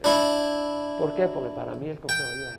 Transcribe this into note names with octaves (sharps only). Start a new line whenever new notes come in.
D4 E4
G5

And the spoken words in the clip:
de Dios. ¿Por qué? Porque para mí el consejo de Dios es